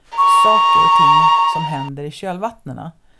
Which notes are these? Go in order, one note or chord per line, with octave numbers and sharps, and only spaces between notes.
A#5 C#6